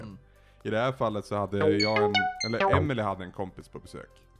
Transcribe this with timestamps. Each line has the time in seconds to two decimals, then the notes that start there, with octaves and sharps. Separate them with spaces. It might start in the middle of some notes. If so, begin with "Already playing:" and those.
1.61 D#3
1.80 C#7
1.96 G#4
2.15 F#5
2.40 C7
2.60 G3
2.73 F#2